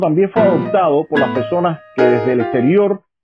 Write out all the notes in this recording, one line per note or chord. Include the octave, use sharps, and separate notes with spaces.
A#2 F3 G3 B3
D#5
A2 B3 G#6 F7
D#5
D#4 F#4 G#4 A#4 D#5
F4 G4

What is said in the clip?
también fue adoptado por las personas que desde el exterior